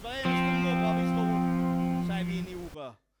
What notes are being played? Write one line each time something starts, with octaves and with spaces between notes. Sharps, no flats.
F3 C4